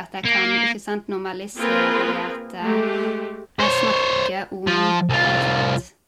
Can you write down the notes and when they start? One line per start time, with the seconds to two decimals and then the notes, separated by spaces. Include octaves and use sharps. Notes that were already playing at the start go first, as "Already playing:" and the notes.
0.25 A#3
1.57 A#3 C4 F4 G#4 A#4 B4
2.62 G#3 A3 G4
3.60 C5 C#5
4.67 F3
5.10 C2 F4